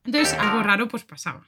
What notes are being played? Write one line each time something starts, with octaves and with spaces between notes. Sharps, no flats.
A4
D#2 G4
D3 F3 A#4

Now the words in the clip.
Entonces, algo raro pues pasaba.